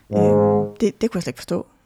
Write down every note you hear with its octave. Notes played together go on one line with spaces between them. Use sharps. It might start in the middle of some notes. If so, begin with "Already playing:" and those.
G#2